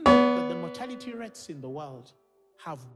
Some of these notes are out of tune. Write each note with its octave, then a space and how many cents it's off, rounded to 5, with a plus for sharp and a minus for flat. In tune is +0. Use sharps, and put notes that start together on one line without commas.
B3 +0 C#5 +45